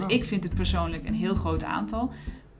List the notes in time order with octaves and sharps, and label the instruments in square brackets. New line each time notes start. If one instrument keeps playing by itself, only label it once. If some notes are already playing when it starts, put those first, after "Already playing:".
[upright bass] D#3
F#1
D#2
C#4
A3
F2
D#4
D2
C4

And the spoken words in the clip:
Ja. Ik vind het persoonlijk een heel groot aantal.